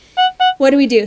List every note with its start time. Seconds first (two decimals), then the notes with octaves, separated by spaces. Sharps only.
0.18 F#5
0.41 F#5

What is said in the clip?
what do we do?